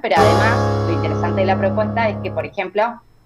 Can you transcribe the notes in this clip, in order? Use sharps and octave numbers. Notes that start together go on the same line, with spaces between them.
C#2 G#2 C#3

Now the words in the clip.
pero además, lo interesante de la propuesta es que, por ejemplo,